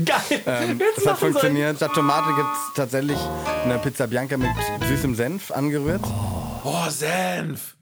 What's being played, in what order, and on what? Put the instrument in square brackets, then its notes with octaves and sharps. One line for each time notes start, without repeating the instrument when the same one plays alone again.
[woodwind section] D4 D#6 [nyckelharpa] C#6
[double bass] D#2 F3 [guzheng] F#4
[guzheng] D4 D#4 C#5 [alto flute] D#5
[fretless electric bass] A1 [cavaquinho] E4 C5 A5
[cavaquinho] G#4 D#5 B5
[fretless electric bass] G#2
[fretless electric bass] G1 C#2 [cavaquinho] E4 B4
[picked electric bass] D1 A#2 G#3 A#3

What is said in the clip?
Geil. Ähm, es hat funktioniert. Statt Tomate gibt's tatsächlich eine Pizza Bianca mit süßem Senf angerührt. Oh, oh Senf!